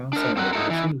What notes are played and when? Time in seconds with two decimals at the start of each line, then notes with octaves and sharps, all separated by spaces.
0.13 D4 A#4
0.37 C4 A4 A#4 F#5
0.53 D#4 E4 F#4 A4 A#4
0.70 E3